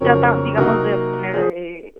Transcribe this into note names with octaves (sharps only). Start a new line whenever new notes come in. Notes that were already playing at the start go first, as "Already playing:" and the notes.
Already playing: F2 C#3 F#3 C4 D#4 A#4 C#5
C3 F#3 A#3 D#4 F#4 A#4
F3 G#4 C5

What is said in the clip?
trataron, digamos, de obtener eh,